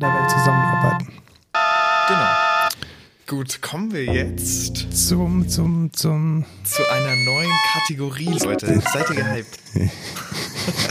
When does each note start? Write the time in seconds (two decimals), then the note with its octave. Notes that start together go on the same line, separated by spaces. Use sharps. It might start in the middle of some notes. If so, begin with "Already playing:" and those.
0.03 F#1 C3 F3 F4 A5
1.55 E5 F5 A5 D#6
4.08 A#1 F2
6.73 D5
7.10 C#7
7.47 A5 C#6
8.27 E3 F#4 G#4
8.40 C#4 D#4 F#4
8.67 E3 G#3 E4
8.86 F5 F#5 B5 C6 F6
9.00 B4 D#5 F5 B5
9.17 A2 C5 G#5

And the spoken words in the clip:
der Welt zusammenarbeiten. Genau. Gut, kommen wir jetzt Zum, zum, zum, zu einer neuen Kategorie, Leute. Seid ihr gehypt?